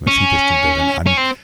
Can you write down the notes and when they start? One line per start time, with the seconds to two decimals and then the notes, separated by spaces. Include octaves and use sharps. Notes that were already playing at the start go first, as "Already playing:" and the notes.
0.07 C#4
1.06 C#4
1.17 C4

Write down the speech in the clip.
Man sieht es den Bildern an.